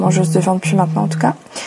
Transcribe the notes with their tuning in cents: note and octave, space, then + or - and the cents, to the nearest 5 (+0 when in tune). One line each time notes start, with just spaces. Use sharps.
D#3 +45
D#3 +35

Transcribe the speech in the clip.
mangeuse de viande depuis maintenant en tout cas,